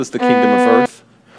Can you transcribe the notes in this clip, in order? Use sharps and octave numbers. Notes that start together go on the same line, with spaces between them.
B3